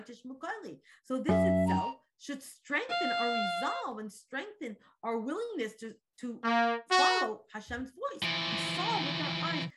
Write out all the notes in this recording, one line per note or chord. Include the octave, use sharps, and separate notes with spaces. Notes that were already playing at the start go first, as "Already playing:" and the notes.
F#2 E5
A#5
F5
A#3
F#4
E3 F3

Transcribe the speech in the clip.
So this itself should strengthen our resolve and strengthen our willingness to, to follow Hashem's voice. We saw with our eyes